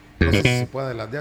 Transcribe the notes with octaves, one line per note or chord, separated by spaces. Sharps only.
E2
G2
B2